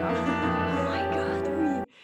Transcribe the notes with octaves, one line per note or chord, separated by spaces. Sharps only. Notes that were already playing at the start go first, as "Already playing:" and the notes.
Already playing: F2 E3 D4
A#3
D4
F2
E3
C#4
G4
E3
G3
C#4
G4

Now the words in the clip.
Hein. oh my God, oui!